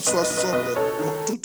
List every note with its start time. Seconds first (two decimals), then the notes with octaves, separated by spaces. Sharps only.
0.07 B1 B4 D#5
0.22 B4 D#5
0.30 B1
0.37 B4 D#5
0.53 B2 B4 D#5
0.75 C#2 A4 C#5
0.99 D#3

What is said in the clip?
sois sobre en toutes